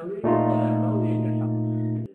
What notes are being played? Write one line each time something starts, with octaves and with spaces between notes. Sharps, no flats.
A#2 A3 D#4 F4